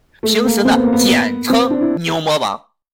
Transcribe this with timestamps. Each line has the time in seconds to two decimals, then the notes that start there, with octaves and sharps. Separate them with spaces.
0.23 A3
0.45 A#3
0.65 C4
0.74 B3
0.83 A#3
0.93 B3
1.50 C4
1.71 D4
1.81 E4